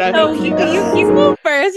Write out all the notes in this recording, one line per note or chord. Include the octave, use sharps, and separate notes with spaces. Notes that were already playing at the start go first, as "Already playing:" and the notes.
A#3
G#2
F#3
D#5
C#4 C#5
A#3 A#4
G#2 G#4
F#3 F#4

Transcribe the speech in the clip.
I hope she you, can- you, does. you can go first.